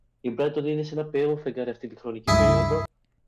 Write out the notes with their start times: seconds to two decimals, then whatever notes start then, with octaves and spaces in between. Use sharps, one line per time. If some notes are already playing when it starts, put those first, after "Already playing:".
2.28 C#2 G2 E4 G#4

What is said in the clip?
Η Brighton είναι σε ένα περίοδο φεγγάρι αυτή τη χρονική περίοδο.